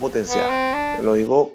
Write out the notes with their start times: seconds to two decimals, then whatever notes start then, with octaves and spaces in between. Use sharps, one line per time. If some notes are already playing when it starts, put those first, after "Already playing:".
0.26 B3
0.49 C4
0.74 D4